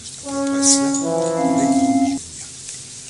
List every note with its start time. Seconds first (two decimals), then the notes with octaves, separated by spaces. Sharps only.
0.25 C#4
1.02 E3 F3
1.38 C4 C#4 F5